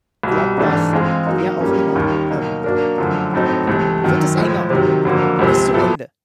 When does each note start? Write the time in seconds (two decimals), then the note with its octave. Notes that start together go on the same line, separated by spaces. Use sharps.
0.23 C2 B2 G3
0.58 G#2 E3 A3 D4
0.92 E3 G#3 C4 F4 G#4
1.27 F#3 A#3 D#4
1.61 A#2 G3 A#3 C#4
1.95 D#2 D#3 G3
2.30 B2 F#3 A#3 D#4
2.64 F#3 A#3 D4 F#4 A#4
2.98 F#2 D3 F3 A3
3.33 A2 F#3 A3 C4 D#4
3.67 C#2 C3 E3 A3
4.02 F#2 D#3 F#3
4.37 A2 F3 G#3
4.70 C3 D#3 F#3
5.05 F2 D3 F#3 A#3
5.39 C#2 C3 F3
5.74 A#2 F#3 B3 E4 A4